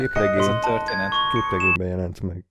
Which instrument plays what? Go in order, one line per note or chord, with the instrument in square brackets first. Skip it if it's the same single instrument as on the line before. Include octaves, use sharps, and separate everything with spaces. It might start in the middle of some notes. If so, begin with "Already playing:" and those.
Already playing: [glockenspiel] F#6
[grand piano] D#5 [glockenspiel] C#7
[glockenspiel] C6
A5
G#6
C#6
C#7
E7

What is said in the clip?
Képregény. Ez a történet. Képregényben jelent meg.